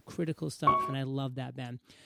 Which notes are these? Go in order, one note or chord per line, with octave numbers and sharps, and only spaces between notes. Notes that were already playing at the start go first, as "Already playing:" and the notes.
C#6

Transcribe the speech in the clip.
Critical stuff. And I love that, Ben.